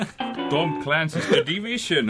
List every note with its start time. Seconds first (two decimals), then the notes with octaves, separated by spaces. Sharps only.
0.20 A#2 A#3 C4 G5
0.36 F3 C#4 D4 F4 F#4 B4
0.54 D4 F#4 A5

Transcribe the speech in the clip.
Tom Clancy's The Division.